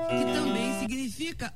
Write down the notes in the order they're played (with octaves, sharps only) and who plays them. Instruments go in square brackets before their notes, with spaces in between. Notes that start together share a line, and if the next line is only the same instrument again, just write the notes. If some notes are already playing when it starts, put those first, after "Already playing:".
Already playing: [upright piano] E4
[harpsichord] B2
G3
G3
G4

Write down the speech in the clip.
que também significa